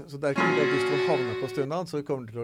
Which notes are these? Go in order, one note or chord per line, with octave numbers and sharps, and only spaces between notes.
A#2 F3 C#4 F#4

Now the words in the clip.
så det er ikke slik at Hvis du havner på stønad, så kommer du til